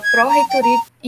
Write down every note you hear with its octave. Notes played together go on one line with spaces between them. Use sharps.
G#6
A#5
G5
A#5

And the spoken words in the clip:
Pró-Reitoria